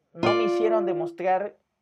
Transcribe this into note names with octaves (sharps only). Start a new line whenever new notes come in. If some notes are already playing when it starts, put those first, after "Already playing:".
F4 D5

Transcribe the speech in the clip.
no me hicieron demostrar